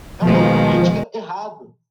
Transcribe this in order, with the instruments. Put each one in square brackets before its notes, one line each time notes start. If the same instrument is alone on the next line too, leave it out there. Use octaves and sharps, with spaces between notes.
[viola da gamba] B2 D#3 G#3 [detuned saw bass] F3